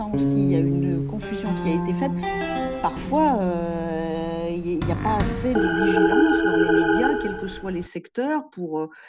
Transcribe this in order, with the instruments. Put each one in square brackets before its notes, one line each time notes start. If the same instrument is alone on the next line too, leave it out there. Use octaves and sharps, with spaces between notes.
[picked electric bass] C#3
[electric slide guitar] G3
F3
G4
E4
C4
[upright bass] F#3
G1
A#3
[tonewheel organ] E4 G#4 A4 G#5 F#6 G6